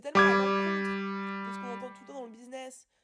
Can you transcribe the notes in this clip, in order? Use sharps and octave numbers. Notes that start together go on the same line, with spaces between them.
G3 D6 G#6